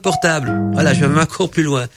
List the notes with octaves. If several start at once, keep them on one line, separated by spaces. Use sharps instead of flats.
F5 F#5
G#2 G3 E4 F5 F6
F3 F5
D#3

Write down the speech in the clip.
portables. Voilà, je vais même encore plus loin.